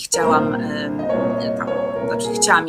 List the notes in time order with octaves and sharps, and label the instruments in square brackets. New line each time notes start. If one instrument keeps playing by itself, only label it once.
[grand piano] A#4
C2 A#2 C5
D#5
C2 A#2 C#5
D#5
C#5
C2 A#2 A#4
G#4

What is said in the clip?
chciałam tam, znaczy chciałam